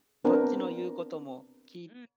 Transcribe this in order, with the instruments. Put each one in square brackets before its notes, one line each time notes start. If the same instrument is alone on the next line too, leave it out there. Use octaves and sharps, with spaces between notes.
[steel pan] B3 C4 D4 A#4 C5